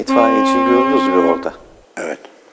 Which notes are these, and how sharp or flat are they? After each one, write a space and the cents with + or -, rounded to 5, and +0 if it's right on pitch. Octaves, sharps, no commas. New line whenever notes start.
C4 +40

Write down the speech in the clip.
İtfaiyeciyi görürüz bir orada. Evet.